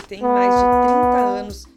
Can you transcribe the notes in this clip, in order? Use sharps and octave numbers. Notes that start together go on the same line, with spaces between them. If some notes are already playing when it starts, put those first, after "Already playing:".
B3